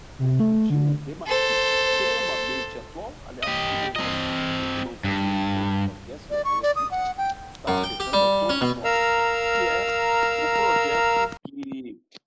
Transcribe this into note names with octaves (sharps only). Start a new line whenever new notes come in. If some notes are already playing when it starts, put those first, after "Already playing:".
C3
A3
D3
A4 C5
G4 D#5
C4 D#5
G2
D5
C#6
D5
D#6
F#5
G5
F#2
G5
G4
G3
C#4
B2
A#4 F5 A#5 E6